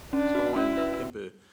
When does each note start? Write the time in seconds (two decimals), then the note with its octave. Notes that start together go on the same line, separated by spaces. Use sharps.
0.13 C#4 D4
0.35 F#4
0.56 C#4 E4
0.77 B4